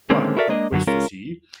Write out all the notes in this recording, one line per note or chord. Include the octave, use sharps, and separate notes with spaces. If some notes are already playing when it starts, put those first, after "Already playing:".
D3 D#3 G#3 A#3 C4 C#4
E4 F#4 A4 A#4 D5 E5
G#3 A#3 D4 D#5
F#2 D3 F#3
C#2 G#3 C#4 F4 A#4